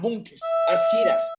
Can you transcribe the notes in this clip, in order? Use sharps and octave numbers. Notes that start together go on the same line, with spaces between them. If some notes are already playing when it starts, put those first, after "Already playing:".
E5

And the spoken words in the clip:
bunkers, haz giras,